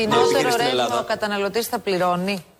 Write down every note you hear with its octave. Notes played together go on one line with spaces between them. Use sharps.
F#4 G#4 A#4 A#5 B5 D#6